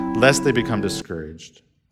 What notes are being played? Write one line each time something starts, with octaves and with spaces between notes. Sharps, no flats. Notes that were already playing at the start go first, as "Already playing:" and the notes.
Already playing: F#3 C4 E4
D3 F#3 C4 E4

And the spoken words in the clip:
lest they become discouraged.